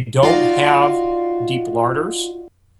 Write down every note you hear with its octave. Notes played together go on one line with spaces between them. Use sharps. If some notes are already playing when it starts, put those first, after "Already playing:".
D#4 F4 F#4 D5 D#5 F5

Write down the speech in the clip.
don't have deep larders.